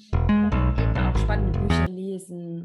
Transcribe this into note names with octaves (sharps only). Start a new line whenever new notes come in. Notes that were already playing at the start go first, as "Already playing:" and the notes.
E1
G#3
B1
A1
B1
G#1
G#1
F1
E2